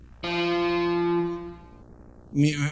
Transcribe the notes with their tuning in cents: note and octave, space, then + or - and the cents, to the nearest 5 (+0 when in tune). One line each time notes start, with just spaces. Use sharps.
F3 -20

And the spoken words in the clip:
Mi,